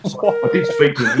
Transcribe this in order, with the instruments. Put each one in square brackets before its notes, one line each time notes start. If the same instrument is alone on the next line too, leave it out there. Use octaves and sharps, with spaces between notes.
[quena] A#4